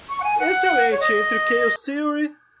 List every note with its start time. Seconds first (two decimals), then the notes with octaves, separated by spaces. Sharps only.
0.09 C#6
0.20 F#5
0.23 G#5
0.39 F#5
0.91 C#5
1.00 D#5